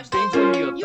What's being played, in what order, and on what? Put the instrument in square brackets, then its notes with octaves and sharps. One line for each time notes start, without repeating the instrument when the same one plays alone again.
[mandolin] C5
[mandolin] A#3 [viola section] C#4 F4
[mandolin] C#4